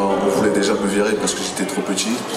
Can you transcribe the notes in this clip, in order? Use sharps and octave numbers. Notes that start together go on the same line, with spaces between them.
G4 A#4 B4 C#5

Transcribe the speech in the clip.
on voulait déjà me virer parce que j'étais trop petit.